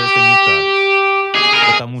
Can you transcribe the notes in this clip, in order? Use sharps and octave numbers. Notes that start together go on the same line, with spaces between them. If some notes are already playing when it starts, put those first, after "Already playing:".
Already playing: G4
G#4
A#4
G#4